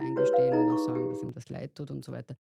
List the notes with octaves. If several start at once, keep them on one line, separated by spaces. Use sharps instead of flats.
E4
F#4 G4 B4 C#5
B4 F5
D#4 G#4 D#5 A#5
C#6 D6
G4